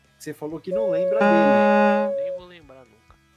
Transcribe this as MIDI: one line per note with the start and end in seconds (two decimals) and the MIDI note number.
0.71 2.35 73
1.21 2.08 56